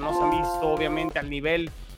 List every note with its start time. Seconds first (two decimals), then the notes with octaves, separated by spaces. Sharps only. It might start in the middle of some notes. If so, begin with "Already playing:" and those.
0.02 A5
0.09 F4
0.15 C5
0.22 F5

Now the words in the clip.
no se han visto obviamente al nivel